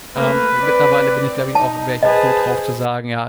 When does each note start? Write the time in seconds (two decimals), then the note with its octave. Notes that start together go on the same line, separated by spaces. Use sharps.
0.15 A3 A#3 B4
0.59 C4 D5
1.55 D#4 A5
2.03 G#4 B4 C5 D#5 A5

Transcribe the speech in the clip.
Ähm, mittlerweile bin ich, glaube ich, auch, wäre ich auch so drauf zu sagen, ja,